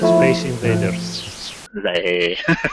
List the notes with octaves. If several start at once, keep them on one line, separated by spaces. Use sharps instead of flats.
F3 A3 E4
A2 F3 A3